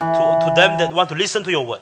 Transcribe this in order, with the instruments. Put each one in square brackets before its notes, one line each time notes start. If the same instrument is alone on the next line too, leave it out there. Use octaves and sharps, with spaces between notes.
[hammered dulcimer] E3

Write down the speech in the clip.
to, to them that want to listen to your word.